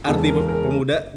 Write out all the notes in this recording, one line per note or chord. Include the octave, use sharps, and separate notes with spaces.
E1 E2 C#3 E3 A4
A#4
A#4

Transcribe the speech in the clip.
arti pe- pemuda